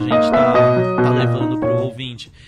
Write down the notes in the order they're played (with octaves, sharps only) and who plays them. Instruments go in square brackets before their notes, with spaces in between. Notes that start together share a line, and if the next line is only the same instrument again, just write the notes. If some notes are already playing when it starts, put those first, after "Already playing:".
Already playing: [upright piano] G#2
A#3 D#5
B3 E5
B2 D#5
F#3
B2
A#2
D#4
A#2 C#5